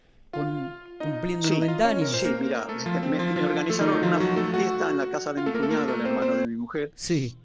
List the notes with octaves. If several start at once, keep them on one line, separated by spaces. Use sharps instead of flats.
F4 F5
D#4 D#5
D#5
F4 F5
C#4 C#5
A#4
C5
A#3 A#4
A3 A4
F3 F4
C4
F3 F4
F3 F4
A3 A4
D#3 D#4
D#3 D#4
F3 F4
F#3 F#4
A3 A4
F#4 F#5
F4 F5
A3 A4
A#3 A#4
A3 A4
A#3 A#4
A3 A4
C4 C5
C4 C5